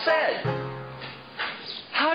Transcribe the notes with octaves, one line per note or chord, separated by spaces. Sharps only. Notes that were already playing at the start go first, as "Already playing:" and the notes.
A4 D#5 G5 B5
C2 C#3 F3 C5 G#5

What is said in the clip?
said. How